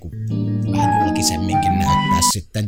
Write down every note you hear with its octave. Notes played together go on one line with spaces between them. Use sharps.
A2
E3 G3 A#3 D4
A2
E3 G3 A#3 D4
A5
F#3 G#5
A#3 D#4
F#3
A#3 D#4
D3 G5
G3 B3
D3 B5
G3 B3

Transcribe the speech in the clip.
kuin vähän julkisemminkin näyttää sitten